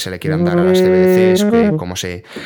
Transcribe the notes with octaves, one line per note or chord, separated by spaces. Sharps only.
D#3
F3
F3
F#3
G#3
A#3
G#3
D#3